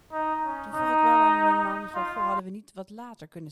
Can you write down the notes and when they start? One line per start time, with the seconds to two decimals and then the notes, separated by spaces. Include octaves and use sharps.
0.13 D#4
0.44 C#4
0.74 D#4
1.95 F4